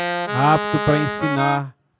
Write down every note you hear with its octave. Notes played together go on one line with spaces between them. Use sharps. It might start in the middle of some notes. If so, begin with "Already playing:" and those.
Already playing: F3
G#3
C#4
D#4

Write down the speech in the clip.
apto para ensinar,